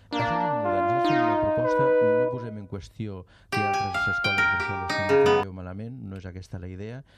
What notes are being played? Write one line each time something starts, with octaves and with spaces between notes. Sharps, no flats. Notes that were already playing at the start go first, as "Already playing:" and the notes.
A#3 D4
F4
D#4
B4
G4
G#5
F5
G5
A#4
G4
D#4
C#3
B3